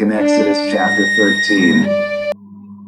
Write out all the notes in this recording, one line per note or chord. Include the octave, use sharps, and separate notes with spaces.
D4
A#6
D5